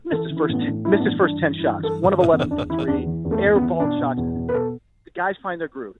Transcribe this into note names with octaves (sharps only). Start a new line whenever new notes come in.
E3 A4
E3
E4
A2 B3
D4
A2
G2 E4
D4
B3
E3 D4
G2 D4
E3
G2 E4
E3
A4
G2
E3
E3 B3
E2 D4
E3 E4
E2 D4
E3
E2
A3
E2
B3
E3
B2 D4
B2
E2
B2
B4
B2 A4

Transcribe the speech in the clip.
Missed his first missed his first ten shots. One of eleven for three, airballed shots the guys find their groove.